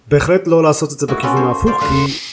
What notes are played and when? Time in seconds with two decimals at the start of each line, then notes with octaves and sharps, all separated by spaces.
1.08 A#3 D#4 E4 F#4
1.22 A#3 B3 C#4 F4 F#4 A4
1.37 C5 C#5
1.67 C5 D5 F5
1.81 D3 B4 C5 F5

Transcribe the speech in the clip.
בהחלט לא לעשות את זה בכיוון ההפוך כי